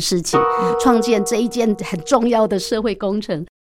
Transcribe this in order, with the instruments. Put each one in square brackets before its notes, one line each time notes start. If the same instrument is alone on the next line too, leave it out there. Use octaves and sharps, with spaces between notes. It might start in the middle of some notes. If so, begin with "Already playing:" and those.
[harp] A#4 B4 F#5 C#6 D#6 E6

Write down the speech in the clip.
事情创建这一件很重要的社会工程，